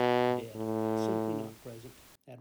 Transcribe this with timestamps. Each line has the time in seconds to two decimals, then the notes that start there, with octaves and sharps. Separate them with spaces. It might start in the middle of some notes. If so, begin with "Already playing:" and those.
Already playing: B2
0.56 A2